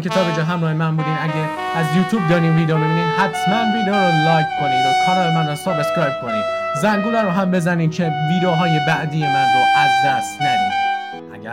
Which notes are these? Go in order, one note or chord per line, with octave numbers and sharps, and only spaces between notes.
A3
C4
D#4
F#4
G4
A4
F#5
G5
F#5
E5
E5
D#5
F#5
G5
F#5
G5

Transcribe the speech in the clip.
که تا به همراه من بودین. اگه از یوتیوب دارین ویدیو می‌بینین حتما ویدیو رو like کنید و کانال من رو subscribe کنید زنگوله رو هم بزنین که ویدیوهای بعدی من رو از دست ندین. اگر